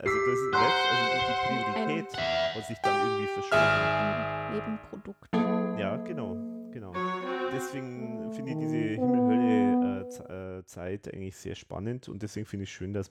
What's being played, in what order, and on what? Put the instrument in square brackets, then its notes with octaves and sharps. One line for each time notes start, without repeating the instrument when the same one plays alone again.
[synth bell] G4 E6 [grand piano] D6 B6 C7
[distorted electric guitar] C5 [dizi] F#5 [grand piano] A#5 C6 F#6
[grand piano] G7
[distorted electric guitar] E5 F#5
[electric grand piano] G4 G5
G#1 G#4 E5 F6
[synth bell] F#3 A#3 A4
[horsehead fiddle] F#3 C#5
C4 F#4
[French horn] A3
D#3
B3